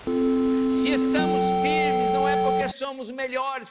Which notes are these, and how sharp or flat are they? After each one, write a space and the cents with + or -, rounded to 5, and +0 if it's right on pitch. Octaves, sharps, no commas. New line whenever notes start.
C4 +0 F4 -20 A4 -10
F#3 +0 A4 +0 G5 -25